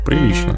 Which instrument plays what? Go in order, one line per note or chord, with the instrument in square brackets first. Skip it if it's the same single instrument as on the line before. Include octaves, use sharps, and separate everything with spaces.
[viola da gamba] F3